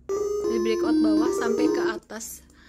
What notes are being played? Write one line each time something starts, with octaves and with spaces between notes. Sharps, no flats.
G4
G#4
F4
D#4
F4
G4
A#4
G#4
D#4
F4